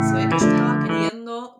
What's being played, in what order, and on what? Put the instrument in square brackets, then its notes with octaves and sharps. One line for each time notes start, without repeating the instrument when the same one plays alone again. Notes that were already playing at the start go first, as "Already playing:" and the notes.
Already playing: [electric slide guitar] A2 A3 [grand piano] C#3 E3
[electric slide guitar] E3
[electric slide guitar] D3 [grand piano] F3 A3 D4
[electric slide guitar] E3